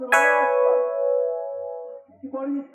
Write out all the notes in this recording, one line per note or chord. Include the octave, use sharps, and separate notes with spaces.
B4 C#5 E5 G#5